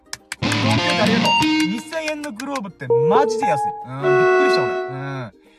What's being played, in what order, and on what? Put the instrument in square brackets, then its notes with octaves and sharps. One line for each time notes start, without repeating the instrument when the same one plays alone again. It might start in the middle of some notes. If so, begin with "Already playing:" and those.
[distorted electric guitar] A2 D4
A2
F4 C5
G2 A#2
A#5
D#4
[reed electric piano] A#4
A4
G#5
[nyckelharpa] F#4 E5